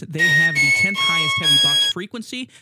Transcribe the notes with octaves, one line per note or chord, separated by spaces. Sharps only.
A#6
C#7
C#6
G#6